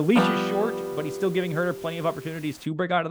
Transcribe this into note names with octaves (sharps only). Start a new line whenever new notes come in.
F3 G3 B3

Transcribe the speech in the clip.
leash is short, but he's still giving Huerter plenty of opportunities to break out of